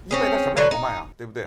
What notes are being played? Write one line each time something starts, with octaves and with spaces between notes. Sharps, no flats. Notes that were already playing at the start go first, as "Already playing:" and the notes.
C4 C#4 G#4
D3 F#3 B4
D#4